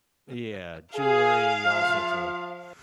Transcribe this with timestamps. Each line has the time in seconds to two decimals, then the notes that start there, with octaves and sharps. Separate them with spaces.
0.95 G#4 F5
1.64 F3